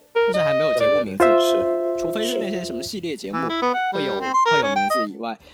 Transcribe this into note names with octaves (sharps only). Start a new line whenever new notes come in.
A#4
D#5
D5
F4 C5 E5
E3
E4
B3
F#5
G3
C4
C6
A#4
C#4
G5
D#5